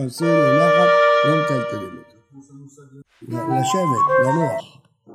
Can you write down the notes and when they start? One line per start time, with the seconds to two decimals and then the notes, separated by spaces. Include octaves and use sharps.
0.20 A#4 D5
3.31 E4
3.50 G5
3.69 C6
3.96 C#6
4.08 C5
4.26 A#5
4.40 E5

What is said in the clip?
עשוי לנחת, לא מטלטלים אותו. לשבת, לנוח.